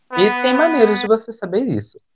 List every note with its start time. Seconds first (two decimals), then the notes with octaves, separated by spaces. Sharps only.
0.12 B3
0.54 B3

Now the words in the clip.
E tem maneiras de você saber isso.